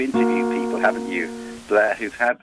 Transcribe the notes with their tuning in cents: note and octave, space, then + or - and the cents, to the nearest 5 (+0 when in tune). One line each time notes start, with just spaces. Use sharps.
A#3 +0 F#4 -30